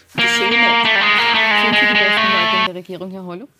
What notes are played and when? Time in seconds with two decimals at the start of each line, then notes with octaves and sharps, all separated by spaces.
0.19 A#3
0.51 A#3
0.85 A3
0.96 G3
1.01 G#3
1.18 A#3
1.34 A3
1.51 G#3
1.73 G#3
1.95 G#3
2.17 A3